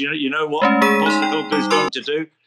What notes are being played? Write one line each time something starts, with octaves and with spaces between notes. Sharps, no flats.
G#3 A3 C#4
G#3 G#4 B6 D#7
D#4 C6
G5
G3 D#4 D6
F#4 A#4 G#5 C6 E6